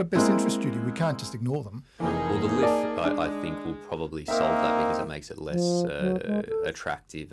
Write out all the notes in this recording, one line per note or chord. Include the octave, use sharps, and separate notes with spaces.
G#3 A#3 C4 E4
F1 E3 A#3 D#4 G#4
A#4 D5 A5
G#3 D4
A#3 C4 D#4 A#4 E5
F3
F#3
G#3
A4